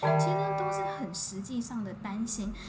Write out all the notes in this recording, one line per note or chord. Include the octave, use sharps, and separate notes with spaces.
D3 D#3 G3 E5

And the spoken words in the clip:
其实都是很实际上的担心。